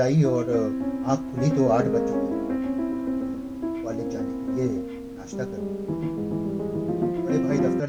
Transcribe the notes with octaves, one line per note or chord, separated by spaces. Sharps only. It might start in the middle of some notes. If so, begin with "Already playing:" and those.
E4
C4
C#4
C#4
C4
A#3
G#3
A#3
C#4
E4
C4
C#4
E4
E4
C4
C4
C4
E4
C#4
A#3
C4
C4
C4
C4
A#3
G3
G#3
G3
E3
E3
G#2
E3
G3
G#3
E3
F3
F3
E4
C4
G3
F3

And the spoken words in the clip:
आई और आँख खुली तो आठ बज चुके थे। रेनू कॉलेज जाने के लिए नाश्ता कर रही थी। बड़े भाई दफ्तर